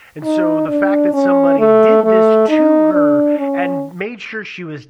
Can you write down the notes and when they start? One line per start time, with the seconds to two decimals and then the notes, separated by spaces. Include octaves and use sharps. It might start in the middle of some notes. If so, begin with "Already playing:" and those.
0.24 D#4
0.68 D4
1.14 C#4
1.59 A3
2.04 A3
2.49 D#4
2.93 D4
3.38 C#4